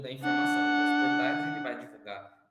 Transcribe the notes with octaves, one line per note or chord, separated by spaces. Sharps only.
D4 F#5